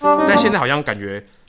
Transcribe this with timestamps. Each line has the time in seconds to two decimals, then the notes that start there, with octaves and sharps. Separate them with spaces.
0.03 G3 D4
0.18 C#4 D#4
0.32 A#3 D4